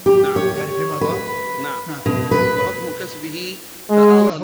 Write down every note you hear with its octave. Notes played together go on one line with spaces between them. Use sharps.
G4
C#5
B4
B2
B4
G#3